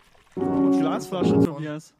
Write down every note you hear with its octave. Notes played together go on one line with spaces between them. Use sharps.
F#3 C#4 F#4
A#2 F3 G#3 C#4 F#4